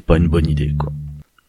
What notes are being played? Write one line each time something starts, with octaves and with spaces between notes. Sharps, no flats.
D2